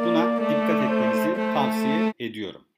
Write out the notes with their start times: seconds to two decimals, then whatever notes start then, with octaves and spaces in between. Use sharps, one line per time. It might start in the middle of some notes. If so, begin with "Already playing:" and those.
Already playing: A#3 D5
0.41 A3 D5
0.89 C5
1.36 A3 C5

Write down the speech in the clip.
Buna dikkat etmenizi tavsiye ediyorum.